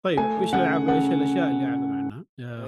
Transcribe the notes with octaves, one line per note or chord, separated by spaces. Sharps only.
A3 G#5
C#3 F#5
C#3 F#5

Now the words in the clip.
طيب إيش. الألعاب إيش الأشياء اللي أعلنوا عنها؟ آه أيوة.